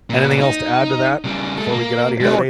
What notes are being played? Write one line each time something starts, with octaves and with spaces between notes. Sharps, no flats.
A#2 B3
D#4
C#3 G3
G#3 A4
A#3
G#3 D4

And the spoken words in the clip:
Anything else to add to that before we get out of here today?